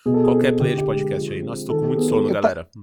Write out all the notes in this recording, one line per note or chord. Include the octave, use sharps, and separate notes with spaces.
B2 G#4
A4
G#4
C4 A4
G#4
D3 G4
G4
G#3
G#4
F3
C4
D#3 A4
G4
B3 G#4
A4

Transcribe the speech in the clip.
qualquer player de podcast aí. Nossa, tô com muito sono, Eu galera.